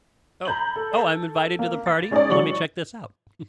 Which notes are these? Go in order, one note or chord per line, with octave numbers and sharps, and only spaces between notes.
A#5 B5 G6 G#6 F#7
A4
A#3
A6
G#3 C#4 D#4 G#4 C#5 D5
E3 F#3 C#6 F#7